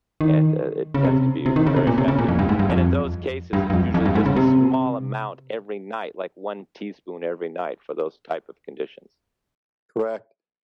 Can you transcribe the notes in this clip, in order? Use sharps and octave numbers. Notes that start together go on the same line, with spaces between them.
D#3
C#3
C3
C3
D#3
C#3
C3
A#2
C3
C#3
A#2
F2
G2
G#2
G2
F2
G2
G2
F2
F2
G2
G#2
C#3
C3